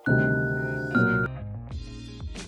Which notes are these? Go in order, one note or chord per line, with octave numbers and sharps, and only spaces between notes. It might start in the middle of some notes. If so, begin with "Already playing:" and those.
D2 C3 D#3 G3 F#6
A#2 F#3 A#3 F6